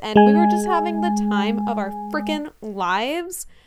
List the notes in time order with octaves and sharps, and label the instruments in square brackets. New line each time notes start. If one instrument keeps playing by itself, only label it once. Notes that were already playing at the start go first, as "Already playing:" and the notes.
[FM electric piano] G#3 G#5